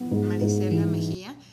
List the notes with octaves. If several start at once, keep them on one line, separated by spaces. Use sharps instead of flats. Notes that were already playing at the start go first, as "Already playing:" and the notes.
Already playing: B3
G#2
G#2
E3